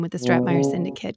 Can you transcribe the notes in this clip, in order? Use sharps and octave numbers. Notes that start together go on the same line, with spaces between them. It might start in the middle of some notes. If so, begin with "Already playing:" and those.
B2
C#3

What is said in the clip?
with the Stratemeyer Syndicate,